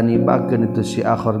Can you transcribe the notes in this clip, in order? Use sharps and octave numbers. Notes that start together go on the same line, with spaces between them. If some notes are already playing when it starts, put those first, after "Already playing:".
F#3 C#4 F4 C5